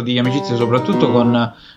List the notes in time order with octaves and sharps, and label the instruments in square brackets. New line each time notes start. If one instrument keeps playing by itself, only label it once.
[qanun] G3
A#4
D#4
B2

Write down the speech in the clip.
di amicizia, soprattutto con,